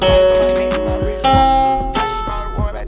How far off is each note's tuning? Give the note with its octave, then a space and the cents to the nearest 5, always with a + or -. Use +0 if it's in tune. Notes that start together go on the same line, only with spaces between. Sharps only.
F#3 +10
C4 +35
A4 -5